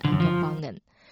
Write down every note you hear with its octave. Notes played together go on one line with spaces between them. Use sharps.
D3
F#2
F3